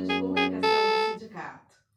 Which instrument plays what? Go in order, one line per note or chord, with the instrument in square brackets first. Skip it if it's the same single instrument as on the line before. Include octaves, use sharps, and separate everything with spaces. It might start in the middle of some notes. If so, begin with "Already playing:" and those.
Already playing: [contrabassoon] F#2
[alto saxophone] G#4
G#4
A4